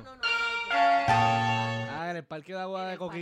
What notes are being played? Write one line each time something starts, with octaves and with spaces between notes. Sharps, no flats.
A#4 D6 F6
C#4 F5 A5
A#2 A4 C#5 G5 A5 D#6